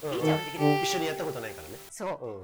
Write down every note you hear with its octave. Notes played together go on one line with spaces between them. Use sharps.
D#3 A4
D3 G4